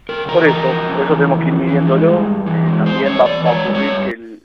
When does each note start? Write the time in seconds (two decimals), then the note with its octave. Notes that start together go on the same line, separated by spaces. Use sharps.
0.09 C#3 A#4
0.28 E3 A#4
0.48 F2 A#4
0.68 F2
0.88 C#3
1.07 E3
1.27 F2
1.47 F2
1.67 E3
1.87 G#3
2.07 G2
2.27 G2
2.46 E3
2.66 G#3
2.86 G2 C5
3.06 G2 C#5
3.25 E3 D5
3.45 G#3 C#5
3.65 G2
3.75 C#5
3.85 G2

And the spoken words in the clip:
Por eso, por eso tenemos que ir midiéndolo. Eh, también va, a ocurrir que